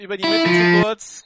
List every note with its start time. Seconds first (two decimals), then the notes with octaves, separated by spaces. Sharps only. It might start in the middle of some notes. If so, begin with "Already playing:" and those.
0.24 E4
0.46 F3